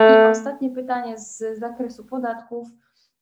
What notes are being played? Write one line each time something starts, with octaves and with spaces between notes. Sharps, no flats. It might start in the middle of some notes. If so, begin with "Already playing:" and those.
Already playing: A3